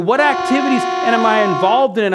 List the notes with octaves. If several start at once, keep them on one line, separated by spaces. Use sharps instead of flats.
F4 F#4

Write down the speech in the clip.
What activities and am I involved in?